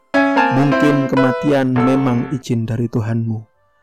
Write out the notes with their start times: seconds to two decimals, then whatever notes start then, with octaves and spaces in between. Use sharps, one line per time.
0.14 C#4 E5 G#5
0.36 A#3 C4 A#4 G#5 A5
0.72 C4 E4 C5
1.17 B4 E5
1.76 C2 A4 E6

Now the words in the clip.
Mungkin kematian memang izin dari Tuhanmu,